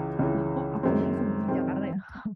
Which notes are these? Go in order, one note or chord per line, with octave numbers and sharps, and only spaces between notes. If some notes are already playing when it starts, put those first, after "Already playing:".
Already playing: C#2 C#3 E3
C#2 C#3 E3
F#2 D#3 G#3 C4
F#2 D#3 G#3 C4